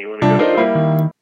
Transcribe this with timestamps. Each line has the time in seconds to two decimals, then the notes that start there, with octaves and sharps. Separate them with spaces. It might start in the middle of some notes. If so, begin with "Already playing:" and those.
0.22 C3 F3 G3 D4
0.39 D4 D#4 F4 A#4 C5
0.57 G3 A#3 E4
0.75 D#3